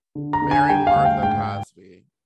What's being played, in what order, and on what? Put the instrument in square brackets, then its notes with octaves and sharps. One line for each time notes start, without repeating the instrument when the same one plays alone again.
[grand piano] D3
A#5
D3
G#5
G3 G5
F5
D2
G5
G#2 G5